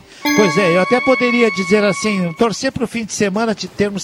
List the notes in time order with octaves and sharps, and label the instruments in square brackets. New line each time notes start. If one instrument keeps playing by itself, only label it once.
[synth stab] D4 G#6 C7 [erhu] C#6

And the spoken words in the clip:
Pois é, eu até poderia dizer assim, torcer para o fim de semana de termos